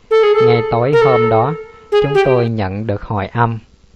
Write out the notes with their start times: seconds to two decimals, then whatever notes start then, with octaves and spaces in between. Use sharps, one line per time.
0.11 A4
0.23 G#4
0.35 A4
0.93 A#4
1.02 A4
1.92 G#4
2.15 G4